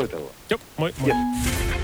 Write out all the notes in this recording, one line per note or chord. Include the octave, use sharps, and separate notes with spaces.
B3 G#5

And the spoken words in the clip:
Soitellaan. Joo, moi moi. Yes.